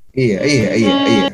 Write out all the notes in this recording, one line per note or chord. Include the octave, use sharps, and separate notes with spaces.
D4
C#4